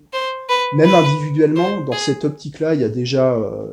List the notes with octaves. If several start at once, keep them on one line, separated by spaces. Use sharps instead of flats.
C5
B4
B4
C5
G#4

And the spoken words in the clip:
même individuellement, dans cette optique-là, il y, a déjà,